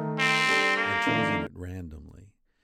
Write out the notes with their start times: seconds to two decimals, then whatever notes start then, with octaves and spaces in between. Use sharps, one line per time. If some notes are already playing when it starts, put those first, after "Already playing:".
Already playing: D#3 A3 D#4
0.19 C4
0.47 G3 D4 A4
0.77 A#3
1.06 F2 D#3 A3 D4 F4